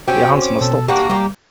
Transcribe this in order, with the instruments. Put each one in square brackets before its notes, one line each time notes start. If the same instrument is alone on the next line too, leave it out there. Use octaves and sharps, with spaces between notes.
[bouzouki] C4 C#4 [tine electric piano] F#4 [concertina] G4 G5
[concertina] D6
[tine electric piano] B2 [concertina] A4
[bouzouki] G3 A#3 D4 [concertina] F#4 A#5 [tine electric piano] G4 F#5 G5
[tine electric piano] G3 [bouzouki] A#3 G4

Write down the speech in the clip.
Det är han som har stått.